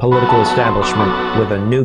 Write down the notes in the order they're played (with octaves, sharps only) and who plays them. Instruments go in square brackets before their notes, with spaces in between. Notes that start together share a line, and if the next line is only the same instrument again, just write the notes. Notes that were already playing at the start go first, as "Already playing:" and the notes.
[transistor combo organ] F#3 B3 F#4 A4 [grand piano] B5
[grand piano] A5
A5
C6
[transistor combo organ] F#3 B3 F#4 A4 [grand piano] D6
[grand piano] D6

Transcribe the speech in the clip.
political establishment with a new